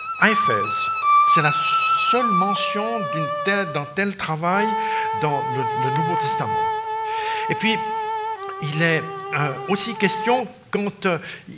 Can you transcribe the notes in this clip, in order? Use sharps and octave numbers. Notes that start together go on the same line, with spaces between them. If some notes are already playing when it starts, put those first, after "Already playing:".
Already playing: E6
D6
E6
D6
E6
D6
D5
A4
A4
A4
A4
A4
G4
A4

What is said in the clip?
à Éphèse. C'est la seule mention d'un tel travail dans le Nouveau Testament. Et puis, il est euh, aussi question, quand, euh,